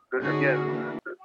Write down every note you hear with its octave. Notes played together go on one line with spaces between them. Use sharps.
D3 C#4 D#4 F#4 G#4
E3 A#3 D4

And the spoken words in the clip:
again